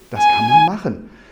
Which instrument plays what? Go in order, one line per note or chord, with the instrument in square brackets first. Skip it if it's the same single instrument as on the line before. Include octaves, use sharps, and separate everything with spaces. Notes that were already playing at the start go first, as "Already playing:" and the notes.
[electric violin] G#5